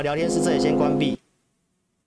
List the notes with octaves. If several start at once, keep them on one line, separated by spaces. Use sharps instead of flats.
G#3 B3 C4 F4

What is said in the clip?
聊天室这里先关闭，